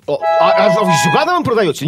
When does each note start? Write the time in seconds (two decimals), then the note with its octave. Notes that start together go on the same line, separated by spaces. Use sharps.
0.22 E5 G#5
0.53 B5
0.86 G#5 B5